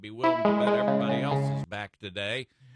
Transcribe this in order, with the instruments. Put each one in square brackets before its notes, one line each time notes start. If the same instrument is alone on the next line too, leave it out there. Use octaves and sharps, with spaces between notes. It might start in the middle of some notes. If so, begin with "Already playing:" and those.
[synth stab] E4
G#3
G#3
C#3
C#3
C#3